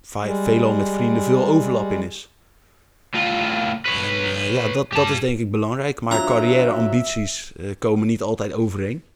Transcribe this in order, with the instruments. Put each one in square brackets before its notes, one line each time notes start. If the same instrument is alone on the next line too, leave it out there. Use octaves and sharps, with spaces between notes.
[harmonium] G3 G#3
[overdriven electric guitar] A2 F4
B4 C#5
G4 A5
[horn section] F3 F#3 [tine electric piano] D4 F4 [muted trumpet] E5 [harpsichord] A#5